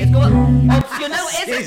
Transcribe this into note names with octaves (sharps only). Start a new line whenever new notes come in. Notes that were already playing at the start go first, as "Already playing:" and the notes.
Already playing: E2 B2
G#3
C#2 C#3 B3
B3
B3